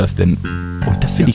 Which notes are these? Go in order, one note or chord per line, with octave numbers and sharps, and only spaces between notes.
F#1
F2
F#1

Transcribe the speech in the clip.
das denn? Und das finde ja.